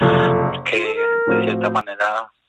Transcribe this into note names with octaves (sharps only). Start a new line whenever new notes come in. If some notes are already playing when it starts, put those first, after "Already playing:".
F#1 F2 C3 F3 A4
F4
A4
A#4
A2 F3 C4 F#4
C5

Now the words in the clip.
porque de cierta manera